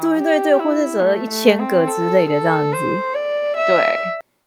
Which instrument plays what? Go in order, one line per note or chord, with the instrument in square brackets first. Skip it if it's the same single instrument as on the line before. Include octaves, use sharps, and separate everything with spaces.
[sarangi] G4
E4
A3
A3
C4
A4
A4
C5
D5
E5